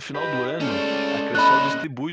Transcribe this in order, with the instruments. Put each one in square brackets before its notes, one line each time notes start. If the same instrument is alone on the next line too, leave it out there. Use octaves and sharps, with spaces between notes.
[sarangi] D#4 [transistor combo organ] G4 B4
[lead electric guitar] G#3 C#4 [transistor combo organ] A3 [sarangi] D5
[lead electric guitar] A#2 C#4 [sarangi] D#5 [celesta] B5 F#6